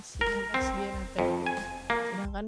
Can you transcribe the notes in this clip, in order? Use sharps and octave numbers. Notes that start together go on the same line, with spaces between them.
A#4
C4
F2
G#5
A#3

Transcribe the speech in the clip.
si MSG nate sedangkan